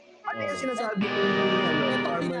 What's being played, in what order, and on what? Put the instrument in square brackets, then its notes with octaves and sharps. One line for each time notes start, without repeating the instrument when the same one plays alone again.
[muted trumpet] G#4
[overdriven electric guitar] B2 G#3 [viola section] D#3 G4 D#5 [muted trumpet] D5